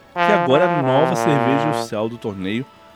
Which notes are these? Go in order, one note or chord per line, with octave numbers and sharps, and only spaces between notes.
F3
F3
C3
A#2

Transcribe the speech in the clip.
que agora é a nova cerveja oficial do torneio.